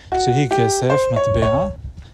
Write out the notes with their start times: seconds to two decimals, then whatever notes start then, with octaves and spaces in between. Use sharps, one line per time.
0.12 F#4
0.51 G4
0.90 C5
1.16 C#5
1.42 C#5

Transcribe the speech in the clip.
שהיא כסף, מטבע,